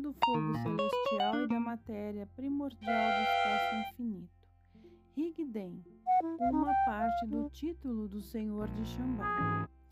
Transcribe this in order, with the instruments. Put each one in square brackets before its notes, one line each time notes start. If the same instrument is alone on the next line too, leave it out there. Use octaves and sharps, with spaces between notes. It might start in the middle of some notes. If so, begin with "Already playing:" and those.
[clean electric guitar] A#5
D#3
A#2
E3
C#5
B4
C#5
F#5
D4
A#3
[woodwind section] B4 E5 F5 [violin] G5
[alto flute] F#5
E4
F5
D#4
G5
F5
D4
[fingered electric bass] A#1
[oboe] G#4
[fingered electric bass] G#2 E3 C#4